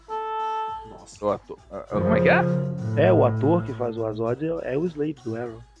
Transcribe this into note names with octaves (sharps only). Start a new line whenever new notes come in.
A4
F#2 C#3 F3
A2